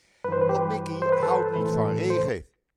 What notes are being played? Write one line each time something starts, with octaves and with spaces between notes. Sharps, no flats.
G2 E3 B4 C5
B4
G4
C5
B4
A4
A2 E3
C5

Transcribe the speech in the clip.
Want Mickey houdt niet van regen.